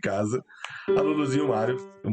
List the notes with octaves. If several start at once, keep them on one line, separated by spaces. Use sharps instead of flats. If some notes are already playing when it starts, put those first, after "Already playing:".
G3